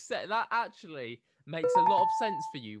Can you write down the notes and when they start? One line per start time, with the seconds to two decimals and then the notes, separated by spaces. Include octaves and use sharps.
1.64 B4
1.75 A#5
1.86 A5
1.98 A5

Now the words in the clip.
sense. That actually makes a lot of sense for you,